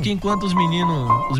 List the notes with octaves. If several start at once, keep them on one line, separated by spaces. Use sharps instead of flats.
C6
B5
B5
C6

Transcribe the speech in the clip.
que enquanto os meninos, os